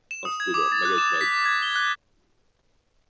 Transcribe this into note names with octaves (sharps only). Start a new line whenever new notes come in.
E7
D#6
G#6
D6
A6
F#6
E7
B6
G#6
G7
F#6